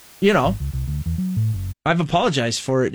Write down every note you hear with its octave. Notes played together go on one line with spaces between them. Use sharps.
G#1
C#2
C2
D2
E2
F#3
A2
F#1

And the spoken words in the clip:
you know I've apologized for it.